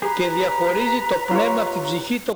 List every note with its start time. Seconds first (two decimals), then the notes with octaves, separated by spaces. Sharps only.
0.02 G4 G#4 B4 A#5
1.31 F4 G4 C#5